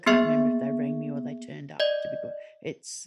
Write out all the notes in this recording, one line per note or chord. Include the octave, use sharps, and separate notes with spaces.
A#3 B3 G#4 E5 C#6
D5 D#5